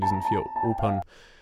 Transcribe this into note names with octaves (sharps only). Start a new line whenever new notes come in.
A5
A#5
A5
A5
G5
F5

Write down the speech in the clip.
diesen vier Opern